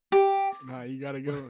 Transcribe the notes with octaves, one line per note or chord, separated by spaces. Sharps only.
G4